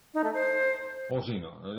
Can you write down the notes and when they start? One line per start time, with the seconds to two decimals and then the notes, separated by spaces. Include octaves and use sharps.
0.14 D#4
0.24 A3
0.34 C5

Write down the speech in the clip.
O si no,